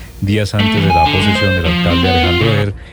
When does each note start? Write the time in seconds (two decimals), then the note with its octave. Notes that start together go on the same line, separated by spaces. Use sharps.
0.60 A3
0.77 E3
0.90 G#5
1.06 D3
1.22 G#3
1.35 C5
1.66 F3
1.90 C4
2.04 B3
2.24 F4
2.41 C#3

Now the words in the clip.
días antes de la posesión del alcalde Alejandro Er.